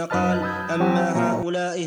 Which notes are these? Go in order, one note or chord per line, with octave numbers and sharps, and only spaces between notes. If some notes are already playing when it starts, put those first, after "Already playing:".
F#2 D#4 B4 D#5 A5 F6
A5 B5 D#6 E6 G6 G#6
F#3 C4 F#4 G4 G#5
A#2 C#5 E5 A#5